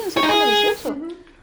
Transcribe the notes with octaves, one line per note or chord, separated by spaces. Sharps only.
C#5
D#4
G#4